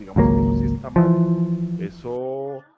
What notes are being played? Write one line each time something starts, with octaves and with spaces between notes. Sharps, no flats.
G#1 C#2 F#3 A#3
E3 F3